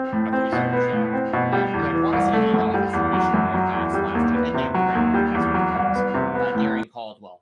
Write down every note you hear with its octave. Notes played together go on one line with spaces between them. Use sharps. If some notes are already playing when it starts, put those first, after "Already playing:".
Already playing: C4
A2
C4
B2
B3
A2
C4
B2
G3
E2
E3
C2
A3
F#2
G3
E2
F#3
F#2
F#3
E2
G3
D#2
B3
C3
F#3
D#2
G3
E2
F#3
C2
B3
C3
B3
A2